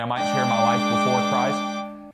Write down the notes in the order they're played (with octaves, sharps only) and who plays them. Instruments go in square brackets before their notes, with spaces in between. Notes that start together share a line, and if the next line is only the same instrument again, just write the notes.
[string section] G#3 D4 G5 D6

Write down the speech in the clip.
I might share my life before Christ.